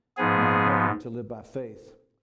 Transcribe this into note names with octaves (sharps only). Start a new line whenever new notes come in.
G#2 F3 B3 G#4